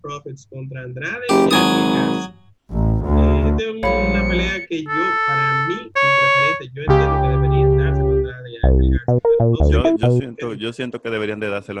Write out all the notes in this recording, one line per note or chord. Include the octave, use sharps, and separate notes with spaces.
F#1 G4
G#1 F#3 G#5 D#6
A1
D2
A#1 F3 G3 F4 C#5 F5 B5 C#7
A4
C#5
C#2 C#3 G4
C2
B2
A#4
A#2
D2
E4
B2